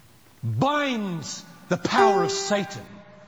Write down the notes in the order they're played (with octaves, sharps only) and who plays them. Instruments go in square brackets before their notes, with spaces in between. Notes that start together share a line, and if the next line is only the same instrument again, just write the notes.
[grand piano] G4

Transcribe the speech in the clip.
binds the power of Satan,